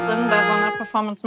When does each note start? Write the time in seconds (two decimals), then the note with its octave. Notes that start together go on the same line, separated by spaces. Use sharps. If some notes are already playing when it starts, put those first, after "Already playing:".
Already playing: A#2 F3 A#3
0.28 G#4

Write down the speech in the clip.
Sinn, bei so einer Performance